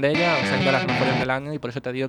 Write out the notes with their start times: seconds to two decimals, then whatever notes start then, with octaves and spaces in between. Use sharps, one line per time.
0.15 D4 E4
0.42 G2
0.61 F#3
0.89 D#2 B2